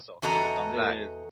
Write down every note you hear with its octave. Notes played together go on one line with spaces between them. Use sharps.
E2 F#4 A4 D#5 A#5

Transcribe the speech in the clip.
saker. Utan det är Nej.